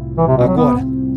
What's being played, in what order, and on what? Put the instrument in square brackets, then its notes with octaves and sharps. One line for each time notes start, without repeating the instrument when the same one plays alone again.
[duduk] E3
C3
B2
F#3
B3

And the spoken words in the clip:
Agora,